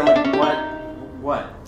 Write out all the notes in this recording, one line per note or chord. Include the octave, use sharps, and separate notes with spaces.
E5
D4
C#4
G4
D#4